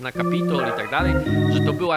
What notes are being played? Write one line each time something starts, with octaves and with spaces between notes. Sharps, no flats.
F3 D5
A#4 C#5 D#5 E5 G5 G#5
B5 D#6
D2 D#3 C4 F5 A#5
G#2 D3 D#4 F#4 A#6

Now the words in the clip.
na Kapitol i tak dalej, że to była